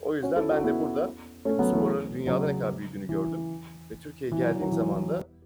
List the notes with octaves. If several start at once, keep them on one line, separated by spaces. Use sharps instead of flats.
C#4 F#4
E4 A4
C#4 F#4
B3 E4
A3 C#4
F#3 B3
E3 A3
C#3 F#3
E3
E3
F#3
E3
F#3
E3
F#3
E3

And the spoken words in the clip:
O yüzden ben de burada e, bu sporların dünyada ne kadar büyüdüğünü gördüm. Ve Türkiye'ye geldiğim zaman da